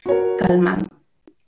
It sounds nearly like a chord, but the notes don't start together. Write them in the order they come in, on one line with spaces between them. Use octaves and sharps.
F#4 C#5 A#4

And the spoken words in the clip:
calmando.